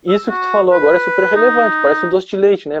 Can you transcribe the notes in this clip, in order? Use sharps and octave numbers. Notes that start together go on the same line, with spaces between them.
E6
F#4
B4
D#4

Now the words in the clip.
Isso que tu falou agora é super relevante, parece um doce de leite, né?